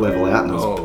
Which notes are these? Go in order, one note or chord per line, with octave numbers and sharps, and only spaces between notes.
C#5
C#4
F4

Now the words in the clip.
level out, and it was Oh.